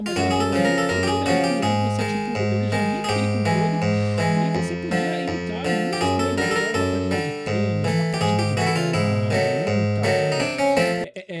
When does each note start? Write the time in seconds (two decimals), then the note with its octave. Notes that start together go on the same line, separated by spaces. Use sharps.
0.06 F4
0.16 F#2 F#4
0.31 G#4
0.40 A4
0.53 C#3 F3
0.65 A#4
0.78 A4
0.89 F#2 A#4
1.03 G4
1.07 G#4
1.26 C#3 F3 F#4
1.44 G4
1.63 G#2 G#4
1.99 D#3 G#3
2.35 G#2
2.72 D#3 G#3
3.04 G#4
3.09 G#2 G4
3.45 E3 G#3
3.82 G#2
4.18 E3 G#3
4.55 F2
4.91 D3 F3
5.28 F2
5.65 D3 F3
5.93 G4
6.01 F#2 G#4
6.19 A4
6.38 D3 G3 A#4
6.51 A4
6.56 A#4
6.74 F#2 A4
7.11 D3 G3
7.47 G#2
7.84 E3 A3
8.14 G4
8.21 G#2 G#4
8.39 G4
8.57 E3 A3 F#4
8.67 E4
8.76 F4
8.94 G#2 E4
9.30 D#3 F#3 A3
9.67 G#2
10.04 D#3 F#3 A3
10.32 D#4
10.40 C3 D4
10.59 C#4
10.77 F3 A3 C4